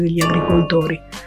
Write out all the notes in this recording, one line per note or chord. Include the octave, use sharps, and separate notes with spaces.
F2 G#2 B2 D5 C#6 F7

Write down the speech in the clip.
degli agricoltori,